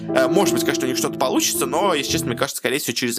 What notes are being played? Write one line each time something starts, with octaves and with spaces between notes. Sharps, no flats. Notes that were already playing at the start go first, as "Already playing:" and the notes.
Already playing: A2 E3
E4 G4
F4
A2 E3 F4
A2
E3
A2 E3 F4
F4 A4
E2 C3 E3 E4 G4
E4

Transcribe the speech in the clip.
Может быть, конечно, у них что-то получится, но, если честно, мне кажется, скорее всего, через